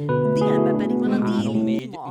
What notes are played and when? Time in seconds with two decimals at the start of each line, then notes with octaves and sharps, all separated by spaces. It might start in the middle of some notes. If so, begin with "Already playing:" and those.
Already playing: D3
0.09 B2 B4
0.25 A3
0.41 B2 G#4
0.50 E4
0.58 A3 F#4
0.74 B2 D4
0.90 B3
1.06 G#3
1.22 B2
1.38 A2
1.55 A2